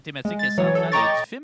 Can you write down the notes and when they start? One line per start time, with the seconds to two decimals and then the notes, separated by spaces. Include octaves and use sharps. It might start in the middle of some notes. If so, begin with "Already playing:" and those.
0.25 G#3
0.39 A6
0.58 E3 F#3 C#5
0.75 A4
0.92 D#5 G5 A#5 C#6 D6 A6